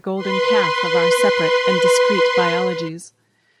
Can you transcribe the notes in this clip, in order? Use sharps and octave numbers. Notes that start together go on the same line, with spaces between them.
B4 C6